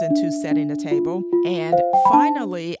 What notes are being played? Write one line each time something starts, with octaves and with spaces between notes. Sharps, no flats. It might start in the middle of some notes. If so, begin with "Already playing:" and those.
Already playing: E5
D4
D4
F4
F4
C5 F5
G5
B5
D4 A5